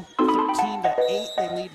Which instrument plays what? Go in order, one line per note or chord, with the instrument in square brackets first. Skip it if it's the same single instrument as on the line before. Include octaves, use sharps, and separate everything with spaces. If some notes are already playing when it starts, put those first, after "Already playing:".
[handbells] C4 D#4 F#4 A4 C6 E6
B5 D#6
A5 C6
G5 B5
F#5 A5
D#5 F#5
B4 D#5
D#5 F#5